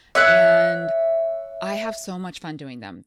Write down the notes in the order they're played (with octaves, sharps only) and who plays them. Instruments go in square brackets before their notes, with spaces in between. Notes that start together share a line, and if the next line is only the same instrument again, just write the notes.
[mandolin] C#5 E5 F#5